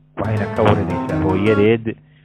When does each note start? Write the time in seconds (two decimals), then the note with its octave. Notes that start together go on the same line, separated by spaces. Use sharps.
0.24 A2
0.37 A3
0.56 F#2
0.67 E2
0.90 C3
1.09 D#3
1.29 A#2
1.46 C#4